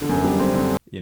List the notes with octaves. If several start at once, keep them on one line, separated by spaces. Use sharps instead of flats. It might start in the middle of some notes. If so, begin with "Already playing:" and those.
Already playing: D3
F#2
G3
C4
D3